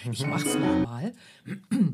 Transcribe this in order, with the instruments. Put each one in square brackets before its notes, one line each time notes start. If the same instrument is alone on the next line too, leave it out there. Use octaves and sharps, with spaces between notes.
[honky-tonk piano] D3 C#7
[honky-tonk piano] C#3 B3 C4 [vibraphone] D#4
[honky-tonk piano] F2 F#3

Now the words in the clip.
Ich mach's nochmal.